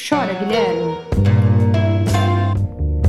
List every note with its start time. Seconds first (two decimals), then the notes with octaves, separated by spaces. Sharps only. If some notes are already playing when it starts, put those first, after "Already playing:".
0.12 F#3
0.49 E2 A#4
1.25 D#2 A#2
1.74 E4
2.14 C4 F4 F5